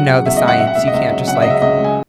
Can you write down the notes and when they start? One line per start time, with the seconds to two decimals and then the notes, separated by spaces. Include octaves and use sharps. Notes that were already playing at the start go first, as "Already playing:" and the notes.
Already playing: C#3 F#3 F#5
0.09 E2
0.26 E2 E5
0.37 D#5
0.42 G#3
0.48 F#5
0.59 B2 E5
0.67 F#5
0.75 C#2 E5
0.87 D#5
0.94 C#2 E5
1.11 F#3
1.27 C#3 F#5
1.35 E5
1.42 D#5
1.45 C#2
1.50 E5
1.62 C#2 D#5
1.78 G#3
1.84 G#5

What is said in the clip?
know the science. You can't just like